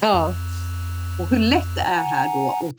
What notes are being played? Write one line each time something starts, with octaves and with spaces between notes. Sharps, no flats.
F2
F#5 G#5 A#5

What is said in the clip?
Ja, Och hur lätt det är här då att